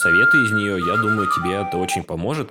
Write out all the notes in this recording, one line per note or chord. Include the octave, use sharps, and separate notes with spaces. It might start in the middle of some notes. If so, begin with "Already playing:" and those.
Already playing: F6
D#6
F6
F6
D#6
D6
G5